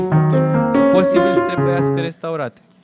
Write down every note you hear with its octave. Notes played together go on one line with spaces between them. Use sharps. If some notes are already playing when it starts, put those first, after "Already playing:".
Already playing: F#3
D#3
C4
A#3
C#4
C#4
F4
F4
C#3
C#3